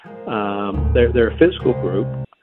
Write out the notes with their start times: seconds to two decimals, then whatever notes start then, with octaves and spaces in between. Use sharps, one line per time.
0.04 F3 G#3 A#3
0.74 D2 A2 C#3
1.59 C2 C3 G#3